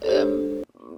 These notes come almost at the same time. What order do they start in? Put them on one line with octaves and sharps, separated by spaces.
A4 C5 G4 C#5 D4